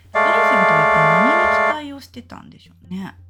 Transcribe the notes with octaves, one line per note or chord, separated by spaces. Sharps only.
G#3 A3 D5 F5